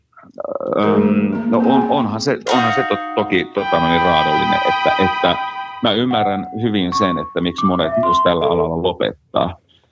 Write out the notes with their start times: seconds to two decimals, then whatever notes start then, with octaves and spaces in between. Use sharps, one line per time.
0.83 E3 A3 F#4 G#4 A#4 C5
1.33 A#3 A#5
1.60 C4 G#4 G#5
1.82 G5
2.47 D#4 F#4 F5
3.58 G5 B5 D#6
6.11 F#5
6.92 C#6
7.58 D6
7.84 E5
8.03 C6
8.42 A4